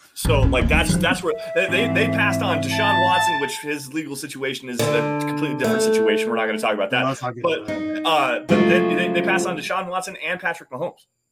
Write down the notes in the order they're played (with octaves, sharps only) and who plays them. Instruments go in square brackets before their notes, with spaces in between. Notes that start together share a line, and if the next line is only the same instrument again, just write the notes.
[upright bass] A1
C#4
A#3
D#4
F3
[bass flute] E5
[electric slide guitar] G#2 E3 C4
[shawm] A5
[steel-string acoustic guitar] D3
A3
[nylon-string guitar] D#4
C#3 F3 F#3 G#3 A3 F4